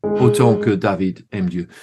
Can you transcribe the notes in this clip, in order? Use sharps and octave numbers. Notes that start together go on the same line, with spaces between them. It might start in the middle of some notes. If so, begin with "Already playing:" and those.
G#3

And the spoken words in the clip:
autant que David aime Dieu.